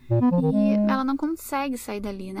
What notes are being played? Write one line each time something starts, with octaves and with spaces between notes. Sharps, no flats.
A#2
B3
F3
D#3
G#3